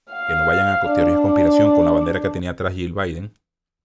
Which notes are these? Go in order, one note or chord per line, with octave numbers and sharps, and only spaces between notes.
F5
D4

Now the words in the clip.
que no vayan a teorías de conspiración con la bandera que tenía atrás Jill Biden,